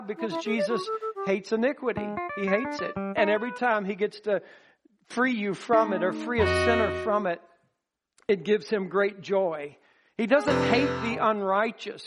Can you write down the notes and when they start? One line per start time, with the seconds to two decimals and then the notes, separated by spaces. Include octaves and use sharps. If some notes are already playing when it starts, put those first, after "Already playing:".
0.17 E4
0.30 E4
0.45 G#4
0.57 D5
0.69 F#4
0.86 A4
1.01 A4
1.15 G4
1.97 G#3
2.17 F4
2.29 D5
2.47 C#5
2.65 D4
2.79 D5
2.96 G3
3.17 D#4
3.36 B4
5.73 A3 D#4
6.38 F2 F#4 D#5
10.34 G#4
10.47 F2 C3 D4 B4
11.09 G#2 C3 D#3